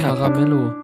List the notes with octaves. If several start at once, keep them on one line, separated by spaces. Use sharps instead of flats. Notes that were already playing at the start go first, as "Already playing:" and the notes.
Already playing: C#4 E4
D4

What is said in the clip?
Caramello.